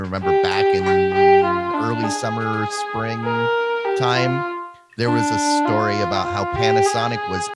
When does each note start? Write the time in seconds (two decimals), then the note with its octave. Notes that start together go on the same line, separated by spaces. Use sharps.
0.23 G4
0.53 G4
0.83 G4
1.13 G4
1.44 F4
1.74 D4
2.03 G#4
3.25 A#4
3.85 G4
4.15 F4
5.05 D4
5.66 F4
6.26 F4
6.56 G4
6.86 G#4